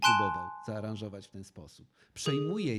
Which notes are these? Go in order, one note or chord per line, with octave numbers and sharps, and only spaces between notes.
G#5 A5 C6 F#6 D7 E7
G#4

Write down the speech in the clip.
próbował zaaranżować w ten sposób. Przejmuje